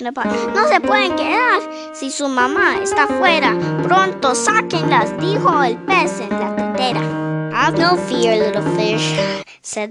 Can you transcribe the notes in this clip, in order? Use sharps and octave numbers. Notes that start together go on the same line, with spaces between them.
G#3
A#3
A#3
C4
D#4
G4
F4
G4
G#4
C4
G3
F3
D#3
F3
G3
A#3
F3
D#3
F3
G3
D#3
F3
F3
F3
G3
G#3
G#3
G3
D#3
D#3
D#3
G3
F3
G3
F3
G3
D#3
F3
D#3
G3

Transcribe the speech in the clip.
in the pot. No se pueden quedar si su mamá está fuera. Pronto sáquenlas, dijo el pez en la tetera. Have no fear, little fish, said